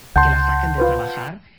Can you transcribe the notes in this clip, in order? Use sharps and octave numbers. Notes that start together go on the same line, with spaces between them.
C#2 F#5 A5 C6 G6
F4 B4 C5